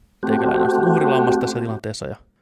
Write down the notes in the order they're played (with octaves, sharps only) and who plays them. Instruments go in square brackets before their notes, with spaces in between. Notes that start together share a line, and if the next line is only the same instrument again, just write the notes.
[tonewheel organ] A3 C4 F#4 G4